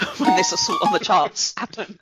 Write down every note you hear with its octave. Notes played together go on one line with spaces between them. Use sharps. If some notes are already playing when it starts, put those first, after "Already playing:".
D#4 F#5
A#5
C#6 D6
G#5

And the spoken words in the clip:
when this assault on the charts happened.